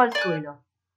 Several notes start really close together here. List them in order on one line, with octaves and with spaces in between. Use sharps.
C6 D5 G#5 F#6